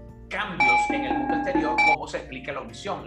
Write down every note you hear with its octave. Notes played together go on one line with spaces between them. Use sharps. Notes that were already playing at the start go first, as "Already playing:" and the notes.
G#5
D4
D4
D4
D#4
G#5